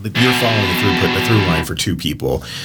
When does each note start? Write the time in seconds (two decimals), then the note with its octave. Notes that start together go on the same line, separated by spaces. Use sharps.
0.15 E2 B2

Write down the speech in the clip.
You're following a throughput, a through line for two people,